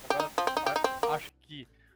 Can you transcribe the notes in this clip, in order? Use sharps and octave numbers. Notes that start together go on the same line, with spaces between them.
G4
D#4
F3
C4
D#4
G4
D#4
C4
A#3